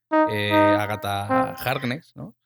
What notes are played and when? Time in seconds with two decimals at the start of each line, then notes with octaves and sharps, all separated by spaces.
0.12 D#4
0.51 D#4
1.30 C4